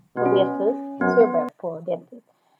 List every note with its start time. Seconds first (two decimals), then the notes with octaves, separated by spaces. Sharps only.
0.16 B2 B3
0.26 C#4
1.01 F#2 B3
1.21 B3